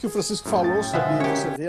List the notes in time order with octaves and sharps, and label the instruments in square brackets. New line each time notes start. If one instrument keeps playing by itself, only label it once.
[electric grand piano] G#4
F#2 A2
[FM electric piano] G5 A6
[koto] B2 F3 G#3 [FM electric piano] D3 [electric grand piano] E5
[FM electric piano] C#4 A#4 [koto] G4 C#5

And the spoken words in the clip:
que o Francisco falou sobre você ver